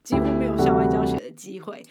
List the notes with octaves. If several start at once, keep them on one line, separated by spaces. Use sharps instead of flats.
D2 E4 G4
C3 E3 G3 F#4 A4